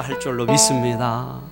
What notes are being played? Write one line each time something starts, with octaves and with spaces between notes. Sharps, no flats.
B4
A3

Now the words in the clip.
할 줄로 믿습니다.